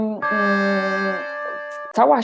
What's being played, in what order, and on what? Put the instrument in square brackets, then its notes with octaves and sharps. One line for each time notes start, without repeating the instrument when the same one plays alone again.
[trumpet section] C#4 C5 [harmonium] D5 [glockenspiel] A5 D6 G#6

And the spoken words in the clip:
mm, cała